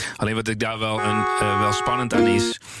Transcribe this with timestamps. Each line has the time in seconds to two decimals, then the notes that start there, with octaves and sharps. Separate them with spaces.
0.97 F#4 G#4 C#6
2.14 A#3 F4 A#4